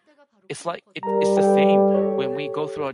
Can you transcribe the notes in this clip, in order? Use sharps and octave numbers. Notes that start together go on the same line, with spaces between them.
G3 A#4 A#5
A4 B4 G5
G4 A4 C#5